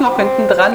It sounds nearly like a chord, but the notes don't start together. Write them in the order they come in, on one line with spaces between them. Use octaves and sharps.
C5 G4 G5